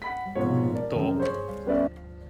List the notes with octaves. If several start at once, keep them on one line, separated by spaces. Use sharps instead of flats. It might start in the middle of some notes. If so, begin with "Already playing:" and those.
F#5 B5 B6
G#2 B2 F3 F#4 C#5
A#4 D5
F1 F#2 A#4
G#4 C5 C#5
G3 B3 C#4 B4 D5 E5